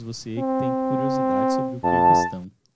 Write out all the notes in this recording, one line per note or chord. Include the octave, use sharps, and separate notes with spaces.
C4
F2 A5